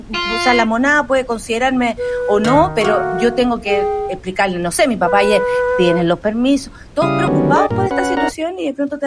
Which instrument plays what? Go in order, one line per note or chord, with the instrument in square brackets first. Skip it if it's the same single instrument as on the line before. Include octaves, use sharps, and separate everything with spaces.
[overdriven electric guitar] F4
[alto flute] B4
[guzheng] D#3 D#4
[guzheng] A3 A#3 [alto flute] F#4
[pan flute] G#4 [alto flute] G5
[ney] B4
[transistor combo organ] C#3 G3 E4 F5 D#6
D3 D#3 F#3 G3 B3 C#4
D4 G#4 A4 D5 D#5
G2 A#2 A#4
C#4 B4 F#5
C#4 D4 A#4 F#5 A#5